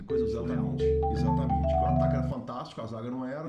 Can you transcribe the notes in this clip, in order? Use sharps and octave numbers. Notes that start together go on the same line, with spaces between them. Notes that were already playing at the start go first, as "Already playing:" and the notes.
D2 A4
C#3 E3 B3
D2 A4
G5
C#3 E3 B3
A5
D2 G5
E5
F#5
C#3 E3 B3
E5